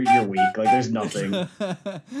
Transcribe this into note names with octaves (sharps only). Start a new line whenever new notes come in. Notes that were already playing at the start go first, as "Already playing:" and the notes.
G5
F#5
G5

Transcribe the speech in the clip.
you're weak. Like there's nothing.